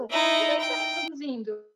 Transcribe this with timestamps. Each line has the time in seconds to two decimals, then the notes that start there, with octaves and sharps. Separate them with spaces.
0.10 D#4 E4
0.60 G5